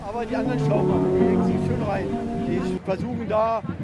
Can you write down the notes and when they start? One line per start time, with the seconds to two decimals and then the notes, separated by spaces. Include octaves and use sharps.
0.14 A3
0.30 C4
0.45 D3
0.60 A3
0.74 F#3
0.90 F#2
1.05 F#3
1.20 A#3
1.36 F#3
1.50 G1
1.66 A3
1.81 D4
1.95 G3
2.12 A#3
2.26 G3
2.41 C4
2.57 F#3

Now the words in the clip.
aber die anderen schlauchen alle. Die denken sich schön rein. Die versuchen da,